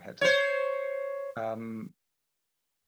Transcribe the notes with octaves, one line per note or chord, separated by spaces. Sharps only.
C5 C#5